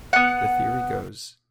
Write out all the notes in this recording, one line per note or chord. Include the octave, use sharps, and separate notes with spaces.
B3 F#5